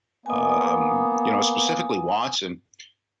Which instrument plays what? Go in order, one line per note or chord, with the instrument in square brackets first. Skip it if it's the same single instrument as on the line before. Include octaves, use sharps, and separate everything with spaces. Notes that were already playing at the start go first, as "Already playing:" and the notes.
[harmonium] A#3 B3 [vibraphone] G#5 D#6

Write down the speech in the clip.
Um, you know, specifically Watson.